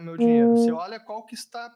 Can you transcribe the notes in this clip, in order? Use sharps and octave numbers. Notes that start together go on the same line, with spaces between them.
A#3